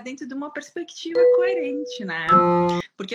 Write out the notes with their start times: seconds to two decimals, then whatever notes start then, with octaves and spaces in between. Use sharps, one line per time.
1.15 B4
2.29 F3 E6